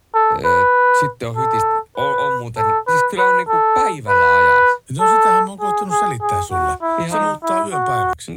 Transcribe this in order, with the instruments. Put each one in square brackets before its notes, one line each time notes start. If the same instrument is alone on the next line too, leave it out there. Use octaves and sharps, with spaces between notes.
[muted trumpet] A4
B4
A4
B4
A4
B4
B4
A4
B4
A4
G#4
G#4
G#4
F#4
E4
D#4
E4
F#4